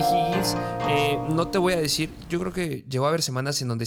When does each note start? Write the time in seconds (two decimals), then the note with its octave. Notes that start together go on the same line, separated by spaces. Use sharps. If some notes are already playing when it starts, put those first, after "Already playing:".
Already playing: D3 F3 A#3 D4 A#4
0.32 A#2 F3 G#3 D4 D5
0.56 D#5
0.80 B2 A#3 D4 D#5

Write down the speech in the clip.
Higgins. Eh, no te voy a decir, yo creo que llegó a haber semanas en donde